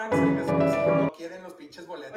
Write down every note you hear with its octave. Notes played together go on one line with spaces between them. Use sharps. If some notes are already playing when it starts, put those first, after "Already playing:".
F#2 C#3 E3 B4
F#2 C#3 E3 D5
E5
D5
E3 G3 C#4